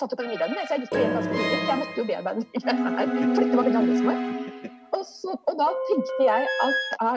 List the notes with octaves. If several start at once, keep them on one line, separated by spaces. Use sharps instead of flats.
D#5 G5 F6
G#2 F3 F#3 E4 B4 D5 G#6
B4 D#5 C6
B3 C4 G#4 E5 F#5
C5
C5
A5
G#6